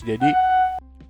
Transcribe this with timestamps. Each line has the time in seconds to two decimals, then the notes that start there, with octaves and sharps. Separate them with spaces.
0.22 F#5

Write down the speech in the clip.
Jadi